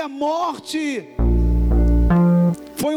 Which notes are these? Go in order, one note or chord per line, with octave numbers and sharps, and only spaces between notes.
A#1
A#1
F3